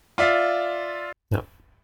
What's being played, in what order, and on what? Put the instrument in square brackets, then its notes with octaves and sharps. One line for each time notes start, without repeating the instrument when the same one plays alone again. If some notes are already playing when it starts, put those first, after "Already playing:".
[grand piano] F4 D5 E5 F5